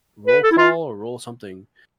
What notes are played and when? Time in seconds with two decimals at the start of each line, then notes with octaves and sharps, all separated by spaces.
0.27 B4
0.43 A4
0.51 E4
0.58 F4